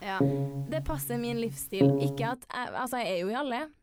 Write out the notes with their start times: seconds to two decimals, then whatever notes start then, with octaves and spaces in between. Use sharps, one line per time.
0.20 C#3
1.81 C#3